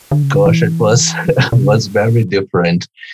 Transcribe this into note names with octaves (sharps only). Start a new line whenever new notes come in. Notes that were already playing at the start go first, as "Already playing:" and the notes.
D3
C#3
D3
E3
B2
C#3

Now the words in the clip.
Gosh, it was was very different,